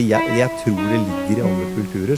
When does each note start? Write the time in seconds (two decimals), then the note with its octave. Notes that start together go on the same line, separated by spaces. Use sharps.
0.14 E4
0.77 D#4
1.09 C#4
1.42 F#3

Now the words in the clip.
Jeg, jeg tror det ligger i alle kulturer,